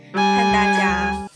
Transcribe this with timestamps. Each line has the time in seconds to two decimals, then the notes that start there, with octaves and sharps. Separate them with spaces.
0.14 G3 G#5